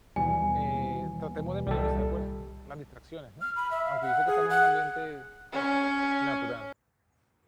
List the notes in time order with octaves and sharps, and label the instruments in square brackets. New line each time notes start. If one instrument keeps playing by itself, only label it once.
[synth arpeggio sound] D#2 B2 E3 [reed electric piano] G3 [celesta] G#5
[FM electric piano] C2 [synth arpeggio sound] A#2 D#3 [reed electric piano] G3 G4 A4
[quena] F6
B5
E5
F5
F#5
G#4
F#5
[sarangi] C#4